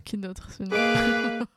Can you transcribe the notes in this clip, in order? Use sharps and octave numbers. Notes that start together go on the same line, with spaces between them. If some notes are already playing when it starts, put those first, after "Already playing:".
A#3 G#4 B4 D#5 F5 D6 D7